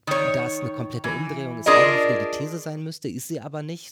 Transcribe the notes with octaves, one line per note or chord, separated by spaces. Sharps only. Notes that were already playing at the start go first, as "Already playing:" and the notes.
D#3 C#5
E3
D4 F4 G#4 A#4 D#5